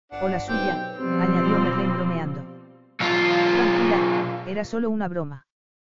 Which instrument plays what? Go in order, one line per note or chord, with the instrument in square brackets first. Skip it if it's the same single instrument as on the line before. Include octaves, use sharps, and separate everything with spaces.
[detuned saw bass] G1 [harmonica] D4 F#5
[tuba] B1 [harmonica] C4 G4 [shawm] G5
[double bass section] B2 F3 [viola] G3 C4
[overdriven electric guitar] B1 F4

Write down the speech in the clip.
o la suya, añadió Merlin bromeando. Tranquila, era solo una broma.